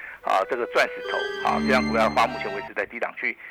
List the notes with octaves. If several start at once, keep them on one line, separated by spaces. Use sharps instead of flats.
B4
G4 G#4 G6 G#6
D2 C7
E5 G5 A#5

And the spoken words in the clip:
啊，这个钻石头啊，这张股票的话，目前为止在低档区，